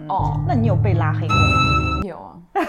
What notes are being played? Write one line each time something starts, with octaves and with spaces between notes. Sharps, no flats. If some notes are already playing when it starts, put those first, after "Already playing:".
G1 A2 D3
F1 A#2 D3
D#3
D2 G2 C3 E6
D2 G#2 C3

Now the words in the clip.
哦，那你有被拉黑过吗？有啊。